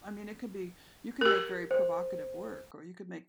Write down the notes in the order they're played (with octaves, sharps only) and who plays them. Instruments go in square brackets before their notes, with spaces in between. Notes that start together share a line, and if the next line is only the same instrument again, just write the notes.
[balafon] G4 A#4
[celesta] C5